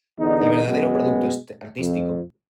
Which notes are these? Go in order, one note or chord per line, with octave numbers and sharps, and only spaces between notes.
E2 D3 D#4
F#2 B2 G#3 B3
F2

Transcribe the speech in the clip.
El verdadero producto artístico